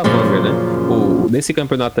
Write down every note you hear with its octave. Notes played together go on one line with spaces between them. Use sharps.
F#2 A#2 C#3 F3